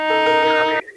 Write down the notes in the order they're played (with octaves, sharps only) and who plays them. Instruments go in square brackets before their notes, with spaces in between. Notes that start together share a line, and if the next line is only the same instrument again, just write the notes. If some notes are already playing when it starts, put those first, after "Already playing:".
Already playing: [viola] D#4
[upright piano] A4
A#4
A#4